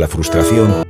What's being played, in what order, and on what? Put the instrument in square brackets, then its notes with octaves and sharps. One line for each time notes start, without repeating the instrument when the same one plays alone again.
[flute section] E4 G#4 E5 [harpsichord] B4
[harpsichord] D5
[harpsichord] E2 E3 [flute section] A#4